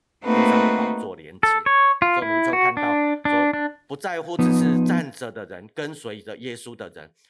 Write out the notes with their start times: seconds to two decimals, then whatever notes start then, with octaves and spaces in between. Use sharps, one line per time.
0.24 A3 A#3 C4 D#4 F#4 B4
1.43 A4
1.66 C#5
2.02 F4
2.22 E4
2.53 F#4
2.77 D4
3.25 D4
3.53 D4
4.39 F3 B3 D#4